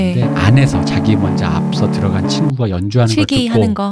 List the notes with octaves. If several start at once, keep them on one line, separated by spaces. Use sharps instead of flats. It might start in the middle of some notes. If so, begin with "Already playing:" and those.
D3 A3 C#4
D3 A3 C#4
D3 F#3 A3
D3 F#3 A3
C#3 G#3 D4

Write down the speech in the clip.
있는데 안에서 자기 먼저 앞서 들어간 친구가 연주하는 걸 듣고 거.